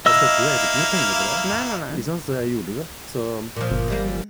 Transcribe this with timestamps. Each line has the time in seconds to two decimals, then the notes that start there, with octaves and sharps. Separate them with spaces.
0.06 A#3 E4 D#5 F5 E6
3.56 A#2 F3
3.71 G1
3.88 E2 G3 A#3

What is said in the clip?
Jeg støtter jo deg. Jeg fikk ikke noe penger for det. Nei, nei, nei. Ikke sant? Så jeg gjorde det. Så Mm.